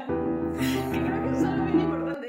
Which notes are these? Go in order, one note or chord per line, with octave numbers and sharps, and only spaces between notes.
E2 G4 B4
E2
E2
C3
C3 G4
E2
E2
C3
E3
E2
E3